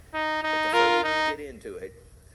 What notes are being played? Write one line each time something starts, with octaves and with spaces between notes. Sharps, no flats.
D#4
D#4
F4 A#4
D#4